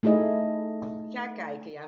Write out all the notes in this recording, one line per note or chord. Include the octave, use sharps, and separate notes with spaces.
A3 D#4 E4 G#4 D#5